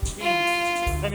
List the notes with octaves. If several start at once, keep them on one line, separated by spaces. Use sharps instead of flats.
F4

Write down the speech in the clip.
king. And